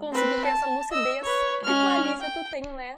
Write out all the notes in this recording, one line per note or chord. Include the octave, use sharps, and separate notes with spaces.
C4 B4
A5
D#5 E6
B4 C#5
C#4 F6
G5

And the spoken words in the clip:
conseguiu ter essa lucidez que com a É. Alicia tu tem, né?